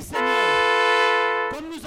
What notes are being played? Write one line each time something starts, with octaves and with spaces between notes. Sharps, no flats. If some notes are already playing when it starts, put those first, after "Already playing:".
F4 A4 B4